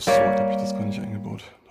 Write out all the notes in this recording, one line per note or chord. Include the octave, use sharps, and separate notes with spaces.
G3 A#3 C#5